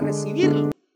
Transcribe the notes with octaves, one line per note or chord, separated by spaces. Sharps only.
D3 G#3 D4
D3 G#3 D4